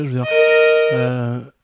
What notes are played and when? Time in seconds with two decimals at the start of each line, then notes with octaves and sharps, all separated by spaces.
0.24 A#4 D#5